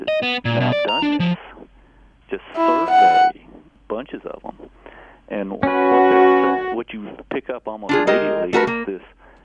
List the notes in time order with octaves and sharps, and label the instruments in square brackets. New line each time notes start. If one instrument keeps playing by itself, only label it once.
[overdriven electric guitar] D#5
B3
A#2
B2
D5
A#5
D4
F3
[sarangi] E4
F#5
[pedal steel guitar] C#4 B4 [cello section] F#4
[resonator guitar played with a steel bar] D4 F4 G#4
G#3 G4 A#4 D#5
A3 F#4 A#4 B4
A#3